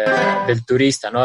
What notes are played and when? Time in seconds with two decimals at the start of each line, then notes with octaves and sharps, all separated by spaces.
0.06 C4
0.11 G4
0.17 B3
0.22 G3